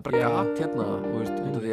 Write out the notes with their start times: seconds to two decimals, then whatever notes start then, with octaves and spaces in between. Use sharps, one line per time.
0.13 D4 A#4
0.36 D4
0.59 F4
0.81 G3
1.04 D4
1.26 F4